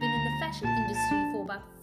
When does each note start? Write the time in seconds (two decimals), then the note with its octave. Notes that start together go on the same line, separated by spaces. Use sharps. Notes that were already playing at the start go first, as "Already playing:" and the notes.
Already playing: D3 A#5
0.17 D2
0.64 A#2 A5
0.95 A5
1.11 D4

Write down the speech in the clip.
been in the fashion industry for about